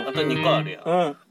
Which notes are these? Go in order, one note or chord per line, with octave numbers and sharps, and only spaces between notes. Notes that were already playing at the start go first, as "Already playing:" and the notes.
Already playing: G4
D#3
D#3